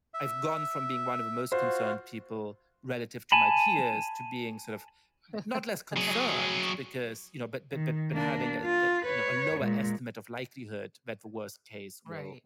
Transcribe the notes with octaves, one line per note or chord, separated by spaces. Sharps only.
E5
F4 F#4 C5
G#5 A5 B5
F#3 G#4
D#3
A#3 D4
F4
B4 C#5
A#2 G#3